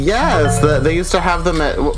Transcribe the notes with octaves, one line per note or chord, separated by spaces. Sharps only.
F3
A2
F3
C#3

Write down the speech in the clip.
Yes, the, they used to have them at.